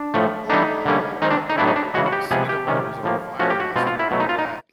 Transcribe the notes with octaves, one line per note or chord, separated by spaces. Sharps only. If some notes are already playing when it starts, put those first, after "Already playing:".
Already playing: D4
A2 F3 A3
E3 G3 B3 D4 D#4
D3 G3 A#3 C#4
D#3 G#3 C4 D#4
D4
D#4
A2 F#3 B3 D4 E4
D#4
D4
C#3 E3 G#3 F#4
F#4
G4
C3 F3 G#3 B3 G#4
G4
C3 D#3 G#3 C#4
A2 F3 A#3
F3 A3 C#4 F#4
G4
F#4
B2 G#3 C4 F4
F4
E4
B2 F#3 A3
D#4
F4
D#4